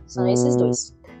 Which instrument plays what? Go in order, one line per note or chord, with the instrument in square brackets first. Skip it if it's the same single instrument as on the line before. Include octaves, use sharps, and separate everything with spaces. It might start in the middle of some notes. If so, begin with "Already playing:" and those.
[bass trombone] B2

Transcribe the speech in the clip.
São esses dois.